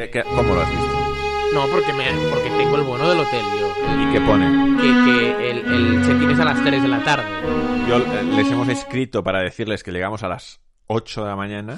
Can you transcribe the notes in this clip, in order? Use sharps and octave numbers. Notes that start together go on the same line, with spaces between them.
C#2 B2 G#4
G#4
D#2 D#3 B4
G#4
G#4
D#2 C#3 C#4
B3
G#3
F#2 C#3 B3
C#4
D#4
D#2 D#3 B3
C#4